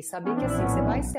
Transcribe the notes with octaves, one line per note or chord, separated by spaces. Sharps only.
E3 B3 C#4
C4 D4
A#1
D4 E4
A2 B3 C#4
A#1
B1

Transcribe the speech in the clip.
e saber que assim você vai ser